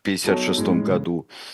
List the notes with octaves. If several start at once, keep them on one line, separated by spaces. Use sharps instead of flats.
F#3 B3 D#4 A4 C#5
A2 G#3 C#4
C#3